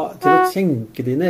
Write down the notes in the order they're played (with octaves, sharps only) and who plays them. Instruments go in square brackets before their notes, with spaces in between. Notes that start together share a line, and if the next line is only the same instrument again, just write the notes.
[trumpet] F#4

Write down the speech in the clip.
Til å tenke dine